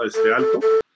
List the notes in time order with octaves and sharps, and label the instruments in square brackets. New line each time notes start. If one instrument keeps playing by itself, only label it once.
[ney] A4
A4
A4